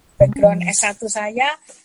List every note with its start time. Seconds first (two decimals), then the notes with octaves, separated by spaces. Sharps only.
0.21 C3
0.28 G#3
0.36 C#4
0.43 F3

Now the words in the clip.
background S1 saya